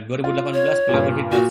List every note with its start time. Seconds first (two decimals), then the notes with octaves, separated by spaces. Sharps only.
0.24 F4
0.54 C#5
0.89 G2 A#2
1.32 A#2 F#4